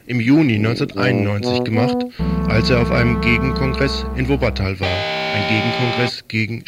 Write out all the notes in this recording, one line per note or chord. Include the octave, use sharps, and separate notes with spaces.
F#1
G2
B2
B3
C2 E3 F#3 A3 B3
G4 D#5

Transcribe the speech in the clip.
im Juni 1991 gemacht, als er auf einem Gegenkongress in Wuppertal war, ein Gegenkongress gegen